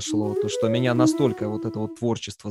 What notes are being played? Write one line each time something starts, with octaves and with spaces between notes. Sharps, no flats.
D#4
F#4
G#4
B4
C#5
E4
E4
D#4
E4
F#4
E4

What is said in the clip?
шло? То, что меня настолько вот это вот творчество